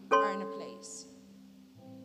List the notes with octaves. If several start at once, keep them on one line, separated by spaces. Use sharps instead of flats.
C#4 A4 C#5 C6